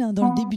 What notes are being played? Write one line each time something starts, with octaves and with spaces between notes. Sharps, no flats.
B3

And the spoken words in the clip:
hein, dans le début